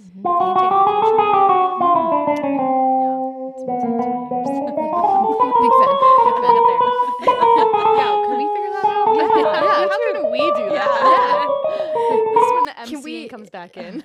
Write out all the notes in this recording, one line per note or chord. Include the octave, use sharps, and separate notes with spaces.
F4
F#4
F#4
G4
G#4
A4
G#4
G4
F#4
F4
E4
D4
D4
C#4
C4
B3
A#3
B3
B3
C#4
D4
D#4
F4
G#4
G4
A4
B4
A#4
C5
C#5
C5
A#4
B4
A#4
B4
B4
B4
A#4
A4
G#4
A4
G#4
G#4
A4
A4
D#5
D5
D#5
D5
D#5
D5
C#5
C5
B4
D5
C#5
D#5
D#5
A#4
A4
A4
A#4
B4